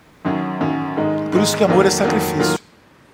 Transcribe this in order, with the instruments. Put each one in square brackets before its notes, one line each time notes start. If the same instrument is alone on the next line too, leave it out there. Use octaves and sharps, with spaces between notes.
[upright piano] F#2 D#3 F#3 C#4
F#2 D#3 F#3 C#4
G#2 D#3 G#3 D#4
G#2 D#3 G#3 D#4
F2 D#3 F#3 A#3
F2 D#3 F#3 A#3
D#3 F#3 A#3 F4